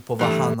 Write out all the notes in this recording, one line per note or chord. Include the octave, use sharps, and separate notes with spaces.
G2 E3 A3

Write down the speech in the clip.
på vad han